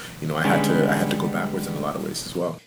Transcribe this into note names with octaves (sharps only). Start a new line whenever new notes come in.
D3 G3 G#3 B3 C#4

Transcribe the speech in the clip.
you know I had to I had to go backwards in a lot of ways as well.